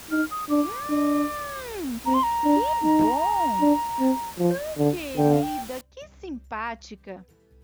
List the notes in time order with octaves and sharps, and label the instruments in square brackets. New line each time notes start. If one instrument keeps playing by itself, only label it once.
[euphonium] D#4 [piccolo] F6
[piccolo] D#6
[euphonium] D4 [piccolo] D6
[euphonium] D4
[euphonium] C4 [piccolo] A#5
[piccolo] C6
A#5
[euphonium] D4
D#4
D4
C4
F3
D3
[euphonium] D3 [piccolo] G5
[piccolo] F5
G5